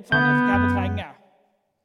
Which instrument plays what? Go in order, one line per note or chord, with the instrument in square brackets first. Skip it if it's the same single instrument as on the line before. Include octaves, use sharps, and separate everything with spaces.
[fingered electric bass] D3 [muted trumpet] B3 [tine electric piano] G6
[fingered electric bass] F#2